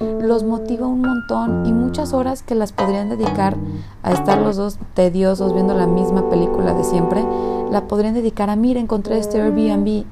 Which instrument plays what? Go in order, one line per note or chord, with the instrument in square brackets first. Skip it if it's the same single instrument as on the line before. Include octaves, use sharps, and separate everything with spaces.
[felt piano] A3
F6
F2
[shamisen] F3 D#4 [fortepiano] B5
[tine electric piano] G2 D#3 [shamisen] B3 C#4
[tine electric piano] D3 [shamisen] C#4 F#4
[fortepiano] A3 C#4 D#4 [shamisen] G#4 F#5
[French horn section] G3 B3 F#4 G4 A4
[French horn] G#3
D4